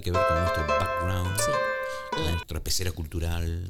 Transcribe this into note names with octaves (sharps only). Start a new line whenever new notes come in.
C5 E5
D5
C5
D5
C5 E5
C5
B4
D5
C5
B4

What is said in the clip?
que ver con nuestro background, con nuestra pecera cultural.